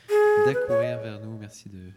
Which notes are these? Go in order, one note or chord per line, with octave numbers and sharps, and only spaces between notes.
G#4
B4
C#5
D#5